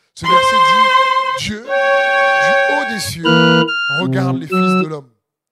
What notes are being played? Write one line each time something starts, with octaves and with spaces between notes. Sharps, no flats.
C5 C6
C#5 G5
E3 A#3 B4 F6 F#6
F6
C3
F#3 E6